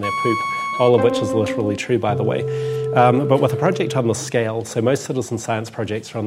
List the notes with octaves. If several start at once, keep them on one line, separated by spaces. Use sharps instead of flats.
C#6
C4 C#4 C5
C3 A4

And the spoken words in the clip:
their poop, all of which is literally true, by the way. Um, but with a project on the scale, so most citizen science projects are on